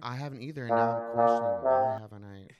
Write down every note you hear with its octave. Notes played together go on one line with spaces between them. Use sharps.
A#2
A#2
C3